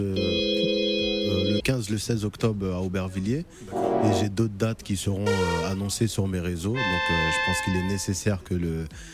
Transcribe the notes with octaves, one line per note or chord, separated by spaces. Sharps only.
G#3 E4 G#4 B4 C5
A#2 C#3 G3 A#3 E4 F#4
A#4
C5 A5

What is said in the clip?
euh, le 15, le 16 octobre à Aubervilliers. Et j'ai d'autres dates qui seront annoncées sur mes réseaux. Donc je pense qu'il est nécessaire que le,